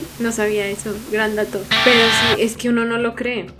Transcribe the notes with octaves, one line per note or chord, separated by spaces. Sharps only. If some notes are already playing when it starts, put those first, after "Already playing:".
A3 G4